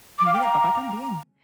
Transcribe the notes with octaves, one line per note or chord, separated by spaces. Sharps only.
D6
F5
G5
A#5